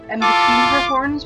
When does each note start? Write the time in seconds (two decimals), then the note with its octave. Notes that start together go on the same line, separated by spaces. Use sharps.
0.22 F4 A4 D6